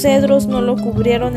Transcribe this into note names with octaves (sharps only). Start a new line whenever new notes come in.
G#3